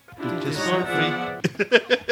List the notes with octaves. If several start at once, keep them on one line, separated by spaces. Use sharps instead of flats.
D4 E4 F4 G4
G3 D4 D#4 C#5 F#5 A#5
F3 B3 G#4 D5 E5 F#5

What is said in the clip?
Peaches for free.